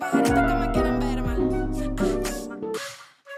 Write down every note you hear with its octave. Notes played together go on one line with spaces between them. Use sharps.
F#5
A#3 C#4 E4 G4 F5
F#5
F5
E5
B3 E4 G4 D#5
C4 D#4 F#4
G3 A#3 D4 F#4 D5
E4 A4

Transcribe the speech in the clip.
pajarito que me quieren ver mal. Ah, ah,